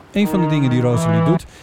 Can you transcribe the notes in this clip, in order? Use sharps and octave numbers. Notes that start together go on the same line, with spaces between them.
D#3
E3